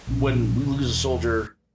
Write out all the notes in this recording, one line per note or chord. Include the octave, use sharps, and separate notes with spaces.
A#1 C3 C#4
E1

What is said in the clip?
When we lose a soldier,